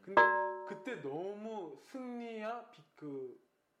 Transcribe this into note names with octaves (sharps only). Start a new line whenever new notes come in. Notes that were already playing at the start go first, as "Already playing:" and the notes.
F#4 D5 A#5 E6